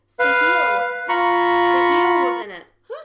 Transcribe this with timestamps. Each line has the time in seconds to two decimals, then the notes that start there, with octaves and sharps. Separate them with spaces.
0.19 B4 F5
1.09 F4 A#5 B5 C#6